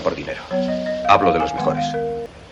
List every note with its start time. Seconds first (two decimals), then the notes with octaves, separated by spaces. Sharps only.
0.51 F#3 B3 C#5
0.68 D#5
0.86 D#5
1.05 F5
1.23 F5
1.40 G#5
1.58 D#3 G#3 B3 F#5
1.77 F5
1.94 A#4